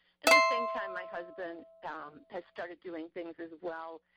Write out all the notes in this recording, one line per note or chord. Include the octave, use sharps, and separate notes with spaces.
E5 C6